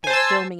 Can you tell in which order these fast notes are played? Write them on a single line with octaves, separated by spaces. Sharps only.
G#5 C5 A5 E6